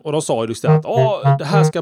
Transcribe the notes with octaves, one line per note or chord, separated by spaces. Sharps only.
D#3
C3
C#3
D#3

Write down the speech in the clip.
Och de sa ju just det att Åh, det här ska